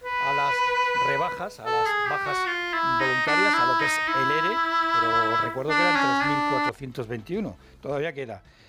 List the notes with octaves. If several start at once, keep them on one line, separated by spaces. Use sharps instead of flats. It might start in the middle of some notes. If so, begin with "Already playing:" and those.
B4
A4
G#4
G4
F#4
F4
E4
D#4
D4
E4
D#4
E4
D4
C#4
D4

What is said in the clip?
a las rebajas, a las bajas voluntarias, a lo que es el ERE, pero recuerdo que eran 3.421, todavía queda.